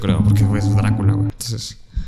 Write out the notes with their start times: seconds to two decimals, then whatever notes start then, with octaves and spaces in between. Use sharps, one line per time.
0.08 G#2 G3
0.20 G#3
0.25 G#2
0.30 D4
0.41 G#2 C#4
0.52 D4
0.58 G#2
0.63 D4
0.74 G#2
0.82 B3
0.90 G#2 C4
0.98 D4